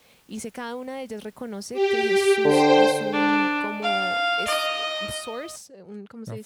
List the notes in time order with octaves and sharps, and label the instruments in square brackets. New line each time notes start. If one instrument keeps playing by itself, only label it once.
[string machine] G4
[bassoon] D3 [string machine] C5 G5
[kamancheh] D4
F5
D#5